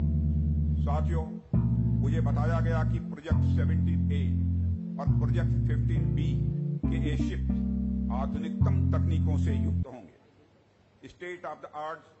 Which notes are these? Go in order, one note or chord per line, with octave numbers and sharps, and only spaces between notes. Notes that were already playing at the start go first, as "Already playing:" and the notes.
Already playing: D#2 D3 F3 A3
C2 A#2 F3 A3
F2 C3 F3 A3
C2 A#2
D3 F3
C2 C3 A3 C4
D4
C4
A#3 D4
G3 A#3
F2 C3
F3 A3